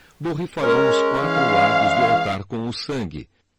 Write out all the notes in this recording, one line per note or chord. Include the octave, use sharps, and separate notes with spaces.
G#3 C#4 A#4
E3 F5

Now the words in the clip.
borrifarão os quatro lados do altar com o sangue.